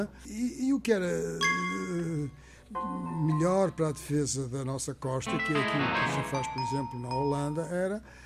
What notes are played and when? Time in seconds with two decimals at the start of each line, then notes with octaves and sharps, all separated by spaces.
1.41 C#6 G#6 C7
2.75 C5 F#5 A5 C6 C#6
3.06 E4 F4 A5 A#5
3.30 F5 C6
5.27 A3 C4
5.40 E5
5.55 G#3 A3 E4 G#4 D#5
5.78 F2 A#2 E3 F#3 A3 D#4
5.91 F#3 A#3 D#4 C5 C#5
6.06 C#3 E3 G#3
6.35 A5
6.58 A#5
7.11 A#5